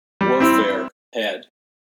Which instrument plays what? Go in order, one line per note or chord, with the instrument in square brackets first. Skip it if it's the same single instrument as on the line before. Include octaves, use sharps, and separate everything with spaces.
[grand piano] G3
C4 E4